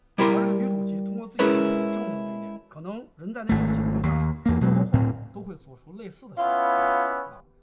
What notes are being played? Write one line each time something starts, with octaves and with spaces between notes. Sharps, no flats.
G3 E4 G4 A#4 C6
G#3 C#4 E4 A#4 B4 C#5
G#1 A3
D#2
E2 A#3
B2 F#3 G#3
D2 A2 C4
B3 C#4 E4 F4